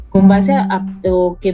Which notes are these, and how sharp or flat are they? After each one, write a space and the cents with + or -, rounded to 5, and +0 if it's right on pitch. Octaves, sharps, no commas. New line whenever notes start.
G3 -30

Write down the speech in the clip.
Con base a, que,